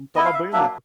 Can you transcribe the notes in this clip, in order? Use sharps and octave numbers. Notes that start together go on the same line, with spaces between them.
B3 E4 D#5
F5
E5
F#3 A#3 D4 E5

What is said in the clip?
não toma banho nunca.